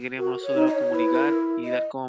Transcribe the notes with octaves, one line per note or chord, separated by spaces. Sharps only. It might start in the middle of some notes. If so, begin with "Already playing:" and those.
F#4 A#4
C#5
D#4
D#5
C#5
E4 B4 C#5
A#4
D#5